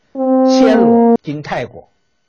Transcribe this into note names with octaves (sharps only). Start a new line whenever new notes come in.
C4
A#3